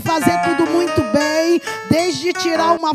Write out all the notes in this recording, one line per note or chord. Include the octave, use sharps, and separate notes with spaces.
G4
F3
C#4
D3
D#4
C#5
A4
C#6
F#4
G#2